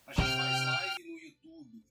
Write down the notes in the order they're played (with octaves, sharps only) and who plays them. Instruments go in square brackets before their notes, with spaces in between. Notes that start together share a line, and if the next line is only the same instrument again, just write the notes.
[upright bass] C3 [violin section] G5 F6